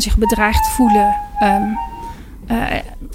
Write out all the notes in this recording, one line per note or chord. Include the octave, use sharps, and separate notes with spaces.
A#5
A5
G#5
G#5
G5
A#5